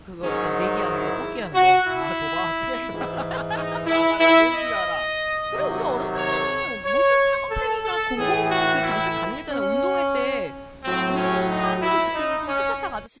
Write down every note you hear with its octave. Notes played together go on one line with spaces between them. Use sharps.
G#2 D#3 F#3 C#4
D#4
E4
F#4
E4
G#2 E3
D#4
E4
E4
D#5
C3 D#3 F#3
C#5
C#5
A4
A4
A2 E3 G#4
F#4
E4
C#4
A2 F#3 C4
C#4
D#4
E4
D#4
C#4